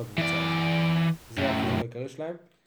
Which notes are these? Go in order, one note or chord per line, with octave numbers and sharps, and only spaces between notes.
E3 D5
F#2 A2